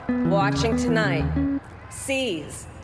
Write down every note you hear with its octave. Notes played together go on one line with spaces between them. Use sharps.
B3
E3
C#3
D#2
B3
E3
C#3
D#2
C#4